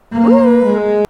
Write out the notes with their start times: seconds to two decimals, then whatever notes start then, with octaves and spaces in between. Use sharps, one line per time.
0.12 A#3
0.64 G#3